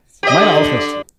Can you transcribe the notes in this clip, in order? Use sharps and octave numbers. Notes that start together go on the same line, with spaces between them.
G4 D#5
D3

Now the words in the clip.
Meine auch nicht. Dazu.